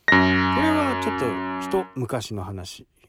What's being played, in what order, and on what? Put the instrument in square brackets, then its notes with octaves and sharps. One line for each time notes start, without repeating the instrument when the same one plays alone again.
[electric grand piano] F#2 A#6